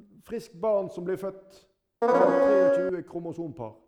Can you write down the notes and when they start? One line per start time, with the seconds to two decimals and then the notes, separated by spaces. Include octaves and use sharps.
2.02 A#3
2.08 B3
2.14 C#4
2.20 F3
2.26 C#4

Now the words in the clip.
friskt barn som blir født, det har 23 kromosompar.